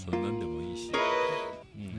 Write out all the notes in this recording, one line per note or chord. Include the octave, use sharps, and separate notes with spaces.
A#3 F4
E4 G#4 A#4 B4 C#5 D#5